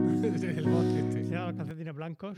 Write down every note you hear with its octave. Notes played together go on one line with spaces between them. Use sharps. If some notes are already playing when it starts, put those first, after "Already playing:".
Already playing: A2 F#3 B3 D#4 F#4
A2 F#3 B3 D#4 F#4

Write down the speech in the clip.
Es el bot este. Los calcetines blancos.